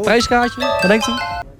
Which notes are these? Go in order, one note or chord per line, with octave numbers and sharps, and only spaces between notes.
E6
C#6 G6
C#5 D5 E5 A5 D6 D#6
G6 E7
G#5 C6 E6
F5 A5 F#6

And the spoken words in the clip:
Prijskaartje, wat denkt u?